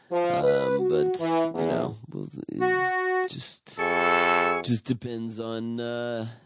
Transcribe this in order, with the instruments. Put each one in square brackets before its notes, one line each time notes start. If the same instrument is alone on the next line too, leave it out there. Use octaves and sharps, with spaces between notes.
[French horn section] F3
B4
F#4
E3
E2
[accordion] F#4
[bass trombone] F2 [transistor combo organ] G#4 C#6 [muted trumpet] A4 [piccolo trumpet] E6